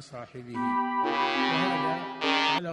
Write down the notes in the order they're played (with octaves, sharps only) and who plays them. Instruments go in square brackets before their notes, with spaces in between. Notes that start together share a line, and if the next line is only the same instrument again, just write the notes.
[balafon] B3 [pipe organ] G4 B5
[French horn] C#3 [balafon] D#4 F4 A#4
[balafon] C4
[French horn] D#3 [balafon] C#4 G#4 A#4 [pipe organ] D5